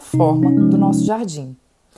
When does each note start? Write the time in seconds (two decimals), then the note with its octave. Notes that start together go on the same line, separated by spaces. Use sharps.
0.14 C3 D#4
0.43 C#4
0.57 F3 G#3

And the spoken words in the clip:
forma do nosso jardim.